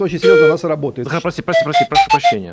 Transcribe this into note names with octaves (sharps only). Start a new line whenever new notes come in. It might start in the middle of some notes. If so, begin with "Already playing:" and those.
A#4
E5
F5
G5
A5
F5